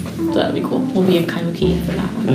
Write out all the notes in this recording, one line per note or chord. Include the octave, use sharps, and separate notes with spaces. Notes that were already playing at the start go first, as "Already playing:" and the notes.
Already playing: F2 D3 F3
E4
D4
D4
C4
D2 D3 F3